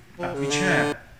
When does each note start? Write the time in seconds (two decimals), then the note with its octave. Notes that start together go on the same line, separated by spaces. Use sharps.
0.19 F3
0.34 C#3
0.51 D3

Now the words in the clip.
отвечает,